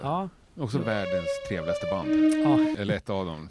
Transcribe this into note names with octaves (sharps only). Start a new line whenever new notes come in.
C#5
D5
D#4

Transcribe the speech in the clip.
Ja, Också Ja. världens trevligaste band. ja, Eller ett av dem.